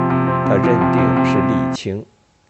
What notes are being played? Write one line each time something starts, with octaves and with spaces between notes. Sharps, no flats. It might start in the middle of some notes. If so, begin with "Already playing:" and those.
Already playing: C3 F3 C4
C3
C4
C3
F3
C3
C3
C3